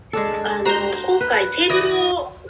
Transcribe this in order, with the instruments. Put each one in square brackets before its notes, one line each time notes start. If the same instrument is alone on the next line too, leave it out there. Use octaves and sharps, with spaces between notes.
[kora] G#3 D4 A4
[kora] F#4 C5 [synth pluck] A#5 G6
[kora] B4
[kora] E3 D5 [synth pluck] D#6 A#6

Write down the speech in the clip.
あの今回テーブルを